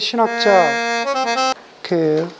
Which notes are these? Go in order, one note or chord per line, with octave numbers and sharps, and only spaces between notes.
A#3
C#4
C4
A#3
C4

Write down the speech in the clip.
신학자 그